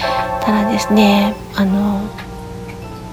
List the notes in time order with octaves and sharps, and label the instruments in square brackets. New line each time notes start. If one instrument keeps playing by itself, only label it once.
[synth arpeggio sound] C5 C#5 E5 G5 A5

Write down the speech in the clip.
たらですねあの